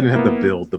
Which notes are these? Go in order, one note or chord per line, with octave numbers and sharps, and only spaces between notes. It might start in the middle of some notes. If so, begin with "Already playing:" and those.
A#3 B3 E4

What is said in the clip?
didn't have to build the